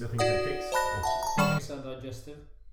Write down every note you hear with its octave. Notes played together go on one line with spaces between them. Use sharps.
E4 F#4 D5 F#5 D#6
C5 D#5 A5 B5 F#6 A#6
E5 F#5 A5
A5 A#5
D#3 G3 D5 F#5 C#6 E7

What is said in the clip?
Jag tänker säga kex. Och Jag tänker säga digestive.